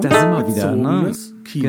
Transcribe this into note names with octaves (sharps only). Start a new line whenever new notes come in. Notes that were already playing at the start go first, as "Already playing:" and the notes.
A3 D#4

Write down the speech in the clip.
Da sind wir wieder, ne? Kino.